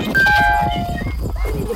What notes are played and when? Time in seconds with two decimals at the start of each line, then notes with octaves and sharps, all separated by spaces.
0.15 G6
0.26 G#5
0.38 F5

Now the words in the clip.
önce